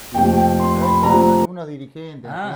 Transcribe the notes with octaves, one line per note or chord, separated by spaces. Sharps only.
F2 C3 F3 A3 G5
G5
C6
B5
C3 F3 A3 A#5